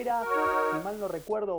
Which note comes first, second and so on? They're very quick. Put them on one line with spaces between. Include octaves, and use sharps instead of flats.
A#4 F#4 C#5 D#4